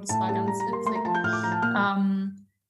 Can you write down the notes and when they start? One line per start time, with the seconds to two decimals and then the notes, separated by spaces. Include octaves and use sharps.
0.09 A2 A5
0.29 G3 A5
0.47 G3 A#5
0.60 A#5
0.66 A#3
0.73 C6
0.86 A3 C6
0.95 A#5
1.05 F3 A5
1.15 G6
1.24 A2 F6
1.33 D6
1.43 F3 A#5
1.52 A5
1.62 A#2 F6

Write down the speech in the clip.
Das war ganz witzig. Ähm,